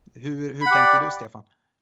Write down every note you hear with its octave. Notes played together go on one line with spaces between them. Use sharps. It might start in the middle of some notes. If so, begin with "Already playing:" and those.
G4 D5 F#5 B5